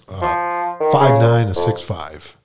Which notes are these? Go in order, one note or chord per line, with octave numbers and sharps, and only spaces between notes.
F3
D#3
C#3
A#2
F2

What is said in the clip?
uh, five nine to six five.